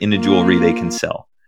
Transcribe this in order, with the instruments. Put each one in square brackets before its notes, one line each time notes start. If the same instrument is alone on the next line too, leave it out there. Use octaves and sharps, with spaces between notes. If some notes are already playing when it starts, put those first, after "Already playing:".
[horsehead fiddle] A#3 F4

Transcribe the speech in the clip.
into jewelry they can sell.